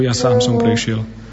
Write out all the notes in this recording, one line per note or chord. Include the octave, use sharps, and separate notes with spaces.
B3
A#3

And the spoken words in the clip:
Ja sám som prešiel